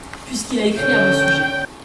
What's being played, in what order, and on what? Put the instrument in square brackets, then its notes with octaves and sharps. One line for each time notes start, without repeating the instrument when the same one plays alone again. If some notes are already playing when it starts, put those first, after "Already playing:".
[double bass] D3 C#4 [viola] G5